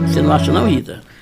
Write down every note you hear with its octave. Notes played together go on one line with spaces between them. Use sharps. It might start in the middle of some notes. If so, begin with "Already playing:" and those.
Already playing: F#2 E3 C#4 E4